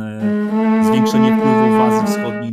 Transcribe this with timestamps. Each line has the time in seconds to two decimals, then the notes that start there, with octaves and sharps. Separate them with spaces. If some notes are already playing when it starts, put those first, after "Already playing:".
0.22 G#3
0.52 A3
1.12 A3
1.42 A3
2.03 G#3